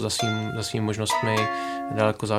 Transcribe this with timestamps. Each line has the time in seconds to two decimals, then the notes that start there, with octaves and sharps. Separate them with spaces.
0.19 F5
1.10 B3 E5 A#5 B5
1.37 C#4 F4 F5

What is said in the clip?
za, svým, za svými možnostmi, daleko za